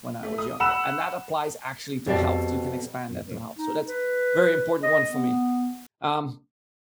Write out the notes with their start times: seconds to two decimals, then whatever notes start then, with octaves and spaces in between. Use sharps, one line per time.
0.23 A3
0.38 D#6
0.60 F#5 B5 E6 E7
2.06 F2 B2 G4 D5 E5
3.58 D#4
3.88 B4
4.83 D#5
5.09 B3